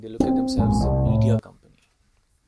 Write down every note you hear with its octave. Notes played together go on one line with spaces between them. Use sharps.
C4
A1 F#2 A#2 G#3
C2
A2